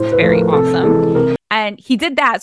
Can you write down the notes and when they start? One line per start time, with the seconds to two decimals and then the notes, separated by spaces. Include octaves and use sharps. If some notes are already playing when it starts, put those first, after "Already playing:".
Already playing: A2 C5
0.12 B4
0.22 F3 A3
0.28 B4
0.32 A#4
0.53 C3 A4
0.83 E3 G#3 A4
1.15 C3 A#4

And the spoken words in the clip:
It's very awesome. And he did that.